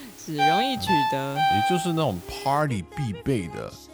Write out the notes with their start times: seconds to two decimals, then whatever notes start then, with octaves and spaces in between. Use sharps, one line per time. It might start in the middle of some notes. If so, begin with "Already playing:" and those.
0.39 G5
0.87 A5
1.36 G5